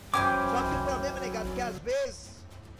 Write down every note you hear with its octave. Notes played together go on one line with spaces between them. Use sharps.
F#2 E3 B3 C#4 C5 G5 D6
F#3